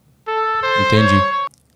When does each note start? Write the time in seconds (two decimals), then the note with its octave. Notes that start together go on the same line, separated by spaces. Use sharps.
0.28 A4
0.63 C5
0.98 C#5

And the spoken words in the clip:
Entendi.